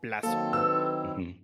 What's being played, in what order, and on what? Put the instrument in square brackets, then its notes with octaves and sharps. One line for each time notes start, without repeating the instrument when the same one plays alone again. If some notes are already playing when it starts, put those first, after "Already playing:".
[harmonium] D#3 F#3 C4 [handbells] A#3 [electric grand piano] A4
[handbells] B4 C5 [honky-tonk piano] E6
[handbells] E4